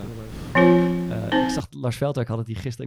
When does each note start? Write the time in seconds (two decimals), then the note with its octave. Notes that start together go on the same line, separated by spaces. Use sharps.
0.55 F3 C4 F4 C5
1.32 C4 D#4 C5